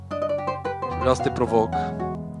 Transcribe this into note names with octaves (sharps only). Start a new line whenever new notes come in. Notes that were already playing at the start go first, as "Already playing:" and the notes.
D4 D#5
D#5
D5
G4
C5
G4 B4
C5
G4
C5
F#4 F5
C#4
C#4 F#5
F#4